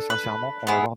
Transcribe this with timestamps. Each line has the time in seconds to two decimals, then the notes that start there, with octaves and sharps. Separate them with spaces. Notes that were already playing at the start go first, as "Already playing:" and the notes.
Already playing: D4 A4
0.10 B4
0.67 B3 E4 G#4